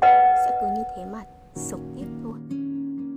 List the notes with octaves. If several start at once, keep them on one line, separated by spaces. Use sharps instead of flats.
B4 D#5 F#5